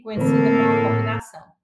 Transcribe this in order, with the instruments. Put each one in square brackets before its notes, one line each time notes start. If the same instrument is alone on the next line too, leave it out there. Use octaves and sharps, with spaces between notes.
[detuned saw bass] A2 [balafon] D3 E3 C4 [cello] A#3 [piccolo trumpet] A4